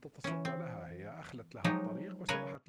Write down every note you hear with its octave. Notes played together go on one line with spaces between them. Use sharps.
E3 C#4
C4
F3 F#3 G#3 D#4 G4
C#3 A#4 B4 C#5 G#5 A#5